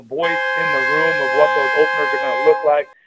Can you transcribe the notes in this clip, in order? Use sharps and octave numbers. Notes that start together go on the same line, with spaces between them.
C5 G#5 C6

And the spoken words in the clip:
voice in the room of what those openers are going to look like,